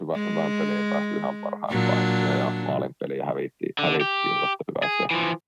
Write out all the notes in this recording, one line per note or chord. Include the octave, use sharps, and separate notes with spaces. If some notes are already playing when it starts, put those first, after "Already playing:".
G#3
A#2 F#3 D4
D3
G4
G#4
E3 F3